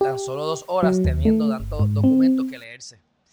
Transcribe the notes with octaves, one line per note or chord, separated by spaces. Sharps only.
G4
F#3
D#2
A3
G1
G#2
C4